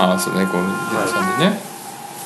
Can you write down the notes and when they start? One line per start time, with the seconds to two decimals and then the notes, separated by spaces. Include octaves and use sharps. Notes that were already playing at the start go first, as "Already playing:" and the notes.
Already playing: F4
1.11 F4
1.22 F#4